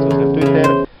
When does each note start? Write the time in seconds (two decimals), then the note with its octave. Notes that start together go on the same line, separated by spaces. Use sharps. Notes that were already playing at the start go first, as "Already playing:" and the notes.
Already playing: C#3 E3 A4
0.11 E2
0.41 C#3 E3
0.64 C5